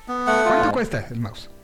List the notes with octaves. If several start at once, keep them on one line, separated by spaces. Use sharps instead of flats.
B3
A3 F#5
F4